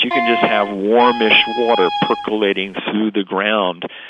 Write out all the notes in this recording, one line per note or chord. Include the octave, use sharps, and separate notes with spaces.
F4
G#5